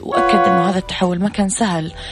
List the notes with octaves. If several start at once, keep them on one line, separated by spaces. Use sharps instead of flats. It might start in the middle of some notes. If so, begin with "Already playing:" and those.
F4 B4 C#5 F5 F#5